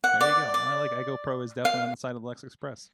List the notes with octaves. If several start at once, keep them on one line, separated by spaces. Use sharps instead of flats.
F#5
D5
D5
F5